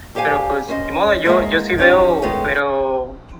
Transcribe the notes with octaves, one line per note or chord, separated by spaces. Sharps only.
D2 G4 C5 F5 G#5
F#2 C#4 C5 D#5
G#3 A#3 F4 G#4 E5 F#5
F3 C#4 D#4 F4 G4 C5
D#3 G#3 A3 B3 F4 C#5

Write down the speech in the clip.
pero pues de modo yo, yo sí veo, pero